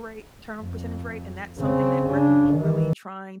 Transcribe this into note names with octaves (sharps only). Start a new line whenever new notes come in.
F2
C#3 C4
C#3 D4
D#3 E3